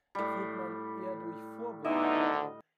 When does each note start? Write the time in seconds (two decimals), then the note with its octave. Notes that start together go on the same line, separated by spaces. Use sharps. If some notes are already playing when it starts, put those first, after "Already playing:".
0.15 A2 G3
1.85 D2 D3 B3 D#4 E4 D#5